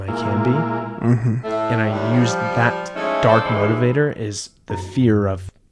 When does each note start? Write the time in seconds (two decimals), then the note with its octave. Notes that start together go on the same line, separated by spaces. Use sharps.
0.08 A#2 G#3 A#3 E4 F4
1.44 A2 A3
1.87 D#2 A2 G3
2.11 F3 G3
2.95 F3 G#3 A3 C#4 D#4 E4
3.28 C#3 A4 C5 D5
3.45 D#2 G#2 D3 E3 G#3 D#4
4.70 F#2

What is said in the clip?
I can be, Mm-hmm. and I use that dark motivator is the fear of